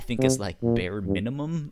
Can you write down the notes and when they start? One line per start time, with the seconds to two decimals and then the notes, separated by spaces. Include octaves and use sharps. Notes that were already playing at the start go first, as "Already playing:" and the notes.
0.19 C3
0.63 A#2
1.06 G2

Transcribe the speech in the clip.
think is like bare minimum